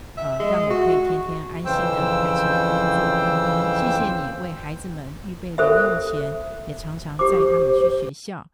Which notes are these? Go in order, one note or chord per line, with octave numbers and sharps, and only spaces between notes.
E5
G#3
F#4
F2 C#3 E3 C5 G5 E6
A4 C5 E5
G4 C5 D6